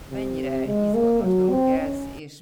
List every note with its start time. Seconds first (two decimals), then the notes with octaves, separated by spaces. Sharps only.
0.11 C3
0.66 G#3
0.94 A#3
1.22 F#3
1.50 C4
1.78 C#4